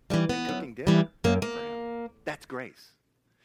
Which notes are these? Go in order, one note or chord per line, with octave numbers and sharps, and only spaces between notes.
E3 G3 D4
B3
F#2
E3 G3
F#2 A#3
A#3